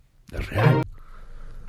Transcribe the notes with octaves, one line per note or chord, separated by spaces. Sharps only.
C5
C3 D#3 A#4